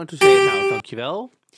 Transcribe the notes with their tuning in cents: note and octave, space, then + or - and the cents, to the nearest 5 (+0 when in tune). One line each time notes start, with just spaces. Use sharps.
G4 +0 G5 +0